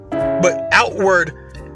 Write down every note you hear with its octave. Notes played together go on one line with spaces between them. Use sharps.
C#3 E4